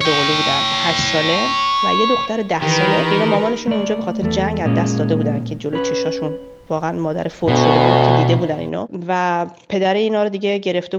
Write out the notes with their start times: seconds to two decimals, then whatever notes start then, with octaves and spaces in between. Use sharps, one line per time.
0.01 C#5 G5
2.62 D#3 E3 G4 A#4 B4
3.67 A3 D5
4.22 E2 A3
4.65 A#2 G#3 A#3 C#4
5.73 C#4 B4
7.48 D2 B2